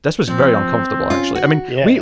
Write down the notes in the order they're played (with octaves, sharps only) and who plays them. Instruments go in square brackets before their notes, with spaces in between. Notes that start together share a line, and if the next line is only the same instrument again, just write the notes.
[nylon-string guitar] F3 [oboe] C4
[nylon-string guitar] C#4 F4
F#4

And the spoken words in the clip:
This was very uncomfortable, actually. I mean, we Yeah.